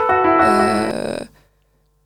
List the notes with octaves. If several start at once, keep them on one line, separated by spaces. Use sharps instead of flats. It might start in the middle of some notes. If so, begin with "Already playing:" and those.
Already playing: A4 B4
F#4
E4
F#4
F#4